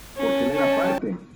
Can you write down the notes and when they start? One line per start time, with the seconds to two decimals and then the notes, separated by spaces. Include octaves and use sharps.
0.17 C#4 A5
0.54 C#4 G5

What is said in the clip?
porque él era parte